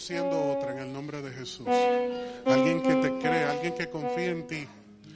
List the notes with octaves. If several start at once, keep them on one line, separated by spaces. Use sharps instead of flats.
C#4
B3
C4
C4
B3
B3